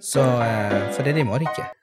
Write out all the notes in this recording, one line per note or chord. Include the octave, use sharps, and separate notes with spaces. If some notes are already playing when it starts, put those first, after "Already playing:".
D3 A#3 B3 C#4
F#1 C#4 D5 F5 A#5
G3 G#3 B3 C#4 D4 F4
A#5
D#5 F#5 C6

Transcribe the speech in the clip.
Så, eh, for det, de må det ikke.